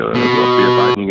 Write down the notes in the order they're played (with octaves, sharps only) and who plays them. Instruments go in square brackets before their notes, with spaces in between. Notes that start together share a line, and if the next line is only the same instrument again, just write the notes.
[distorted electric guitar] B2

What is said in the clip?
og, og bearbejdning